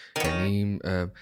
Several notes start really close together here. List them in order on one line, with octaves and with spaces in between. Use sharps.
D#3 B3 C#4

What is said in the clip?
یعنی